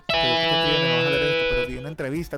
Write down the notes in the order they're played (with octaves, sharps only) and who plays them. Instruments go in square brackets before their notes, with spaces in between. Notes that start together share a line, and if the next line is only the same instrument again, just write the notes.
[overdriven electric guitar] B4 E5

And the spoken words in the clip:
que yo te estoy escribiendo y no vas a leer esto, pero vi una entrevista